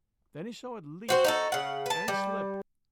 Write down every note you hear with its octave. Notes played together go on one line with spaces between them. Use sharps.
C4 F#4 C5
D#4 F#4 A4
C#3 F#5
B4 A5
G3